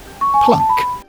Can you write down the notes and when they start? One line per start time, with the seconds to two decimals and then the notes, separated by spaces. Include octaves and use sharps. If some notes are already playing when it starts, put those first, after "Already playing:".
0.21 C#6
0.34 G#5
0.45 A5
0.60 A5
0.69 B5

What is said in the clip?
Plunk,